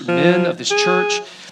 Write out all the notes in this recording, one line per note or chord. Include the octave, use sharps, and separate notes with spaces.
F3
G#4